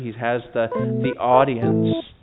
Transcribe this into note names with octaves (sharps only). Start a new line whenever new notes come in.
B4
B2 A3 C5
B4
A4
A2 E3 A3 G4
E4